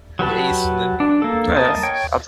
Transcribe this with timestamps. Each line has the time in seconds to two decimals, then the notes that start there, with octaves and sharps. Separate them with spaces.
0.19 F#3 G4 B4 A5
1.00 D4
1.22 A#3 A4
1.56 A#4 D#5 A5
1.83 C#5 G5